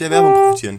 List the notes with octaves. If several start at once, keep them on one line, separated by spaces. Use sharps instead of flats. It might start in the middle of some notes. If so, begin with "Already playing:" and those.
G4